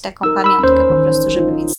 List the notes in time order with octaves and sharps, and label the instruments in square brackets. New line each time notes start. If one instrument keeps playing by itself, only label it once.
[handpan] D#4 A#4 [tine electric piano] E6
[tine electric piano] B5 E6
[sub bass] D#2 [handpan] C#4 [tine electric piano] C5
[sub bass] A1 [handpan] D#3
[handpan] D#4 F4